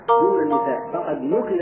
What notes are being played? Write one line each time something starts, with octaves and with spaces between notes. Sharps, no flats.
A#4 F5 A#5 D6
A#4 F5 A#5 D6
A4 D#5 A5
A4 D#5 A5